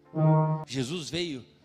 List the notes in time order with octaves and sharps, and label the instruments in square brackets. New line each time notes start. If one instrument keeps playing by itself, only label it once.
[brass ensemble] D#3